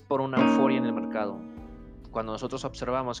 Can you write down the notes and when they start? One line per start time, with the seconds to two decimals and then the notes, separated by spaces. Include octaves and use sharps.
0.37 A#3 C#4 D#4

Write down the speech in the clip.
por una euforia en el mercado. Cuando nosotros observamos